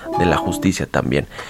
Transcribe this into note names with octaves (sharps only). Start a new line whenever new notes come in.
E4
F#4 D5 G#5 D6
E4
D4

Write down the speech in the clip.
de la justicia también